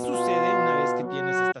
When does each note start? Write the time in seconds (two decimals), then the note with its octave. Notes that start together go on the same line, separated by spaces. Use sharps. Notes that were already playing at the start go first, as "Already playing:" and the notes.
Already playing: B2
0.11 F4
1.03 F#3 F#4